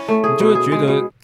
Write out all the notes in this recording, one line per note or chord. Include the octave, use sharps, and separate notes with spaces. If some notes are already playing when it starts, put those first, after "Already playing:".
Already playing: C#4 E4
A3
G#4
B2
G#4
G#3
B2